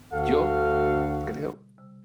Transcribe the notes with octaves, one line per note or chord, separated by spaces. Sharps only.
D2 F#4 A4 F5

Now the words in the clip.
yo creo